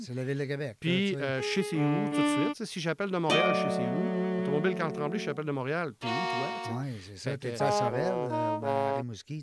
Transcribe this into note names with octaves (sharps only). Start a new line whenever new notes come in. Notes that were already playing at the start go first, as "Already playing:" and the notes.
G#4
D3
D4
F#3 A3 F#4 D5 D#5
A#3 F#4
G#3
B2
D#4
C#3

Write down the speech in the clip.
C'est la Ville de Québec. Puis, euh, sais c'est où tout de suite. Si j'appelle de Montréal, sais c'est où. Automobile Carl Tremblay, je t'appelle de Montréal, t'es où, toi? Oui, c'est ça. T'es-tu à Sorel euh, ou ben à Rimouski?